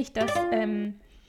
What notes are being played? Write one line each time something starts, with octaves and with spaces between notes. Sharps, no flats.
G4
D5
F4